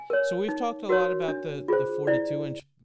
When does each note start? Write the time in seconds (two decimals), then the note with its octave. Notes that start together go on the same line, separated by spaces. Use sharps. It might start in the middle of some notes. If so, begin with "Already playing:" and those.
Already playing: G#5
0.10 A#4 C#5
0.49 D#4
0.89 F#4 A#4 C#5
1.28 D4
1.68 F4 G#4 C5
2.07 E4 D5